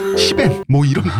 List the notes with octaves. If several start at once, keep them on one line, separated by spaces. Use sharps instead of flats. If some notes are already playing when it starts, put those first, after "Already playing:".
Already playing: G3
F2
C#3 F#3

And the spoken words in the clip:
10엔 뭐 이런